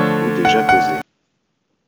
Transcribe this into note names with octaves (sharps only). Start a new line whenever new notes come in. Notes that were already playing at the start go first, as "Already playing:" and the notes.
Already playing: D3 F3 A3 D4 C#5
F#5
F#5